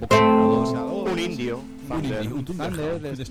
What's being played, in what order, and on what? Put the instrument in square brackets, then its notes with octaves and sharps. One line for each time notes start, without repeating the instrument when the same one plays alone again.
[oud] A3 C4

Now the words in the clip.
boxeador. Un indio. Un Thunder. indio, un Thunder,